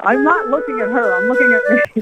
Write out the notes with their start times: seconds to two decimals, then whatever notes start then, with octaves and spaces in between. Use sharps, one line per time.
0.11 G#4
0.33 A4
0.57 B4
0.68 A4
0.80 B4
1.02 B4
1.33 B4
1.64 D5